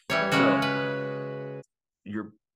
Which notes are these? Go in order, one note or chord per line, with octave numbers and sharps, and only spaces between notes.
E3 G3 C#5
C#3 G#3 C#4 F#4
B4